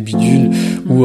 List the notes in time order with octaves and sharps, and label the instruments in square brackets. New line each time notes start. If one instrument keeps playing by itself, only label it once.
[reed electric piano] F3 A3 C4 F4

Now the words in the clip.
bidule ou mm.